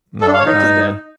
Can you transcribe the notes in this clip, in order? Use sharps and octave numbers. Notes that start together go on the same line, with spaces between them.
A4
D4
F5
C#5
D#4